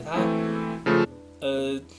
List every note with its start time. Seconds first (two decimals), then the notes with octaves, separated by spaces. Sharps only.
0.14 E3 A3 C4 E4
0.86 C#3 F3 A3